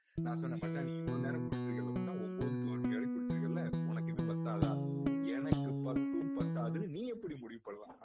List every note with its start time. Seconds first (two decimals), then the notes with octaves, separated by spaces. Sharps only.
0.18 E3
0.63 E3
1.07 B2
1.52 B2
1.96 F#3
2.41 B2
2.84 B3
3.30 E3
3.73 E3
4.19 E3
4.62 C#3
5.06 C#4
5.52 C#3
5.96 C#4
6.40 E3